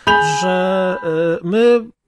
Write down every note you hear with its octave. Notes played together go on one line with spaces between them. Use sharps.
G#4 B5 G6 F7